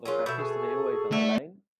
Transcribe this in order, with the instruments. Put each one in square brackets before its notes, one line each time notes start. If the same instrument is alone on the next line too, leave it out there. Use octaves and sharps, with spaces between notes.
[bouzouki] F#3 C#4 F4 [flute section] G#4 A#4
[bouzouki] B2 E5 [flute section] A4 B5 G6
[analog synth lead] G#4 [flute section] A4 C#6
[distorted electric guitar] A3 E5 [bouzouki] D4 E4 F#4